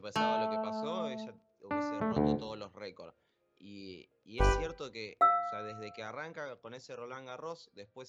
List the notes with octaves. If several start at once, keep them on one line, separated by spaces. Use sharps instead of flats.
A3
D4
A3
D2
G1 G4 B4
F5 E6